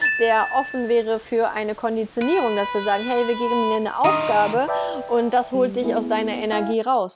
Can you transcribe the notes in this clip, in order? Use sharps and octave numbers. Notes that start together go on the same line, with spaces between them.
A6 E7
B4
D#3 D#4 F4
B4 D5 E5 G5 A5
G3
A3 B3 E4 G#4
E4 F5 G#5